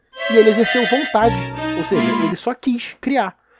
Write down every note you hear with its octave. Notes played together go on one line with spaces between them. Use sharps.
C5 C#5 E5 G6 B6
D#5 F5 F#5 G6 A6 B6
B1 C#4 A#4 A5
D#4 A5
G#3 A#3 E4 F4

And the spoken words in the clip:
e ele exerceu vontade, ou seja, ele só quis criar.